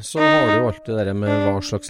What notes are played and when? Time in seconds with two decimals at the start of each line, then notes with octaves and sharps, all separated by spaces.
0.19 D#4
1.27 D4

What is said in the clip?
så har du jo alltid det der med hva slags